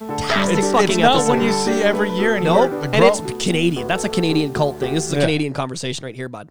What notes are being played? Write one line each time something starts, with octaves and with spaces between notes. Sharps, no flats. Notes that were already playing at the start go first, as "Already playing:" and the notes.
Already playing: A3
D3 A4
E5
G2 D5
B4
A4
D4 G4
A3
D3 A4
A4
G4
G2
A4
D4 G4
D5
A3 B4
B4
B2 A4
A4
B1
G4
D4 B4
A3
B2
B1
D2 B4
A4
A3
A4
D3 G4
D2
D2 G4